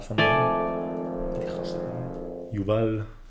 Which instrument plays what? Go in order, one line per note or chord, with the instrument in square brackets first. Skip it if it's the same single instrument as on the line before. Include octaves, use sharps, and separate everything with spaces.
[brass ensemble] G#1 F2 [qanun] A3 D5 G#5